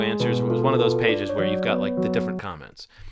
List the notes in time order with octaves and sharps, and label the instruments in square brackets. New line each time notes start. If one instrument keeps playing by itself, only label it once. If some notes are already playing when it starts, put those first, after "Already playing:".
Already playing: [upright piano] G#3
[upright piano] B2 [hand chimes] B4
[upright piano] F4 [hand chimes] A4
[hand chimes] A4
[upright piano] F4 [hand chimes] B4
[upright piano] D4 [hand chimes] D5
[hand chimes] C#5
[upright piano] F#3 [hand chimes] D5
[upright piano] B3 [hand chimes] C#5
[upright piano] F#3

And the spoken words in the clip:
answers it was one of those pages where you've got like the different comments.